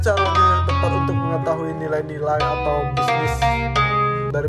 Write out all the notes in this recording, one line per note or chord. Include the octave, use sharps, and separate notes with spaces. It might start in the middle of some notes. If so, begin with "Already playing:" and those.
G4
E4
D#4
C#4
B3
B3
A#3
A#3
G#3